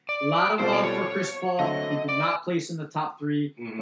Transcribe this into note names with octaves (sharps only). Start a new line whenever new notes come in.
D5
B2 G3 C4 F4 A4 C5
D5
C#5
D3 F#3 A3 C4 E4 D#5
D5